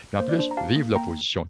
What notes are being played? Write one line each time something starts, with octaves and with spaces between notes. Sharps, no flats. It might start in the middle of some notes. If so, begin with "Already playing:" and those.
A#3 C5
D5
D4 C5
A#5
G4 F5 A5
A#3
A#3 G5 A#5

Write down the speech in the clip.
puis en plus, vivre l'opposition,